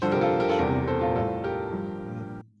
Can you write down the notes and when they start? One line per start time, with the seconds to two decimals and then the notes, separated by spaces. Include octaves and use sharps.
0.02 G2 D3 F3 A4 C5
0.12 G4 A#4
0.21 F4 A4
0.40 G4 A#4
0.49 F4 A4
0.59 E2 C3 G3 G4 A#4
0.88 A4 C5
1.01 F4 A4
1.16 A2 G3 F4 A4
1.44 G4 A#4
1.72 G2 F3